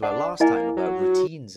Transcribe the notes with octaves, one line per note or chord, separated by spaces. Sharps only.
D4 F#5
A#3 E4 D#5 G#5
F#3
F#4